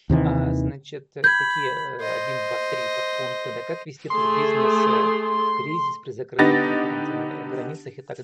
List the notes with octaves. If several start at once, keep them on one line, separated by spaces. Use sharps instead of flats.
D#2 C3 D#3 E3
B5 G6 G#6
C5 D#5
A3 G#4 C6
D3 B3 D#4 G4 A6 A#6